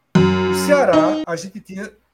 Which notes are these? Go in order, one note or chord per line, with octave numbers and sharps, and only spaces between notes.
F#2
D#4